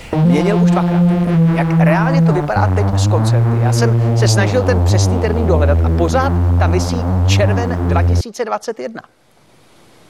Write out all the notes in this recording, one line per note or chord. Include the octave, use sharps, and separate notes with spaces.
D#3
F3
F3
F3
E3
D3
G2
F#2
G2
G2
G#2
A2
A#2
A2
G#2
G2
F#2
F2
G#2
G2
F#2
F2
E2
F2
F#2
F2
F#2
G2
G2
F#2
F2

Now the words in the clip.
měnil už dvakrát ten termín. Jak reálně to vypadá teď s koncerty? Já jsem se snažil ten přesný termín dohledat a pořád tam vysí červen 2021.